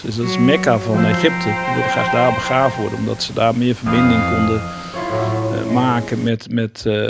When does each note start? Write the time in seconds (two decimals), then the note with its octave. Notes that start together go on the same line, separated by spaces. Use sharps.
0.21 F#3
0.94 F3 C5 G5 A#5 E6
3.86 F2 E3 F5 D#6
4.94 E4 F4 C#5
5.10 A2 F#3 A3
5.69 G#3